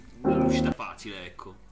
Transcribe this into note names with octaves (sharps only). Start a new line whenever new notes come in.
D#2 D#3 G3 C4 F4